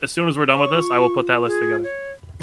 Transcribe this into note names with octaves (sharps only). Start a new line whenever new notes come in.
C#5 C#6
F4
G#4
C#5